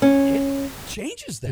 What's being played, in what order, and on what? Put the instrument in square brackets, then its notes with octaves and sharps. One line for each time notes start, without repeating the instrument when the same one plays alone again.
[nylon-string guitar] C#4